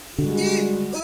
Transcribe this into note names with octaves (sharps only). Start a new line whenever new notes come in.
D3 G3 G#3 F#4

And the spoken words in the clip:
И